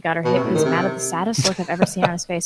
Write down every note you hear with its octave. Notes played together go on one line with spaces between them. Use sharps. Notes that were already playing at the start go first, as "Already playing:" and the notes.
B2
C3
A2
D#3
C3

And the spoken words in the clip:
got her hit piece. Matt had the saddest look I've ever seen on his face.